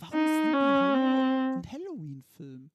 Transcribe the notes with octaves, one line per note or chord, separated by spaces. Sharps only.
D#4
C#4
C4